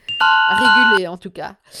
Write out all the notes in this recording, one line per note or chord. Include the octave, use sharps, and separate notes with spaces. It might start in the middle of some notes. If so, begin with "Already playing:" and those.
F7
A5 C6 F6 F#6 F#7
A5 C6 F6 F#6 F#7